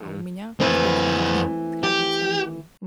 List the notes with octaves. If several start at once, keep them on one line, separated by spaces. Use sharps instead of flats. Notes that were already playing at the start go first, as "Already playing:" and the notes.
F2 E3 A3 C4 B4
G4